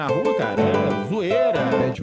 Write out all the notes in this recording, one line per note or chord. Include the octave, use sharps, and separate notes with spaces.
A4 C5
A4 C5
G4 B4
G2 D3 A3 F#4 A4
G4 B4
G4 B4
C5 E5
E2 B2 G3 C4 B4 D5
A4 C5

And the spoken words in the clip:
na rua, cara, é zoeira, Pede